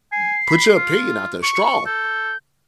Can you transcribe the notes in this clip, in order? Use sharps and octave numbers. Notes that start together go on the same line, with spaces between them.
G#5 C7
B5
F4
C#6 C#7
A4 G6